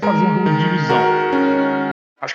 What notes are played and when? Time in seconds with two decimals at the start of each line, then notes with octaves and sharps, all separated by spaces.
0.02 G#3 A#4
0.46 D#3
0.89 F#4 A#4
1.32 C#4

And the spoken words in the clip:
fazer um jogo de divisão. Acho